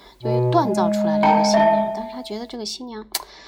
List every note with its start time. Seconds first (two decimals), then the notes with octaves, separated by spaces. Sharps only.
0.23 B2
0.64 G#3
1.23 G5 A5 A#5
1.54 E5 A5